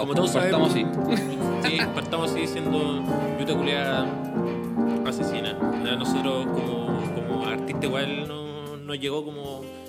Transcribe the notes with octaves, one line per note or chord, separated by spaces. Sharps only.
D#2 D3 F3 C4 F4
D#2 D3 F3 C4 F4
G1 G2 D3 G3 C4
G2 F3 A#3
G#1 G2 D#3 A#3
G2 D#3 G3 C4
F2 C3 D#3
D#2 D3 G#3 D4 G#4
A#1 G#2 F3 A#3
D3 G#3 C4 F4
A#1 A#2 F3 A#3
A#1 A#2 G3 A#3 D4
F2 D#3 G3 D4 F4
C2 A#2 G3 D4
D2 C3 F3
G#1 G#2 F3 A#3
G#1 G2 D3 F3
C3 D#3 G3
F1 F2 D3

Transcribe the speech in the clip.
Como todos Partamos sabemos. Sí, partamos así diciendo Yuta culiada asesina. A nosotros como, como artista igual no, nos llegó como